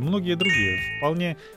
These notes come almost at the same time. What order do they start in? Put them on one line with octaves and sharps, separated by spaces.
F7 C#7 A#6 D#7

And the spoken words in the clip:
Многие другие вполне